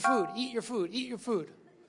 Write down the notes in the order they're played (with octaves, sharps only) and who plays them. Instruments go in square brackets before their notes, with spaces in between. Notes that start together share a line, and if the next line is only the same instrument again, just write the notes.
[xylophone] F5 G5 C#6 F6 G6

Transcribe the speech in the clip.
food, eat your food, eat your food.